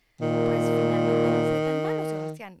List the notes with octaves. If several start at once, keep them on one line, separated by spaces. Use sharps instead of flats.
A#2 D#3